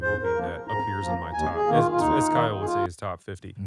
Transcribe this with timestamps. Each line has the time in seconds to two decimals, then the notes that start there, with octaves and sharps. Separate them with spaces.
0.02 G#2 C5
0.24 A#4
0.35 F3 A#3
0.67 G#2 A#5
1.01 F3 A#3
1.33 D#2 G#5
1.55 G#4
1.66 D#3 A#3
1.77 F4
1.91 F4
1.99 D#2 D#4
2.32 D#3 A#3
2.60 G#4
2.65 F4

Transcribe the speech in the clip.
movie that appears in my top, as as Kyle would say, is top 50 mm-hmm.